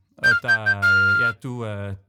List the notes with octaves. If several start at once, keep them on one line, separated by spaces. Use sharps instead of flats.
G6
F6
G6
G6
F6